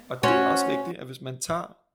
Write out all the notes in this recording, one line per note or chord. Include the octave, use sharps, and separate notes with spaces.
C#4 F#4 C5